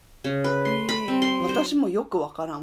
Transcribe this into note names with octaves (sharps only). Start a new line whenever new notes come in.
C#3
B4
C6
B5
C4
C6
C5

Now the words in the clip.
へえ私もよくわからん。